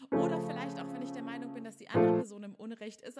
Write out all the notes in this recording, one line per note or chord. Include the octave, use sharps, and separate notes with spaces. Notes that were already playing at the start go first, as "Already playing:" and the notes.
C#3 F3 A3 C#4
A#2 F3 A3